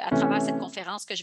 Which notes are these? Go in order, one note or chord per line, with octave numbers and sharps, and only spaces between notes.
C3 E3 A3 C#4